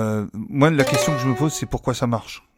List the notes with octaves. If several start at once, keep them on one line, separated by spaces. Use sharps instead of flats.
C4
D4
G#4
F#4